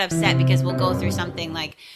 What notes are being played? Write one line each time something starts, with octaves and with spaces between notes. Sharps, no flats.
E3
C3
C3
B2
F#2
G2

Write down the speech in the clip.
upset because we'll go through something like,